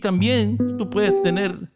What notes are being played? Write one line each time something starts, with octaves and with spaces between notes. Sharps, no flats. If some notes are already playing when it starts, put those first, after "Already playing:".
G#2
B3
G4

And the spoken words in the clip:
también tú puedes tener